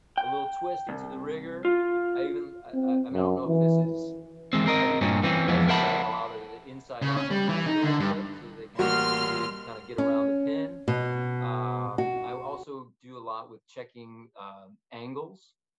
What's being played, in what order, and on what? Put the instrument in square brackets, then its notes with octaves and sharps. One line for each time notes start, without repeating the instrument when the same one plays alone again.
[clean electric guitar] G5
C2
F4
[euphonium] C4
F#2
E3
[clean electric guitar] E3 G#3 C4
C4 A#4 D#5
G2 A#2 C#4
E3 C4 C#4
F2 E3 F3 G#3 B3
A#4 C5 E5 F#5 A5 B5
[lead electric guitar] C#3
C#4
G3
E3
D#4
D3
G2
[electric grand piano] A1 G3 A#3 [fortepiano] F#4 [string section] C6 F6
[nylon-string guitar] C#4
B2
F#4